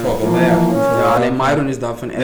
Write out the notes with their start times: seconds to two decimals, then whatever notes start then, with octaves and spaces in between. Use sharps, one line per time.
0.21 E3 F3 A#3
0.72 C#4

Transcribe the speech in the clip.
valt wel mee eigenlijk. Hoeveel Ja, alleen Myron is daarvan echt.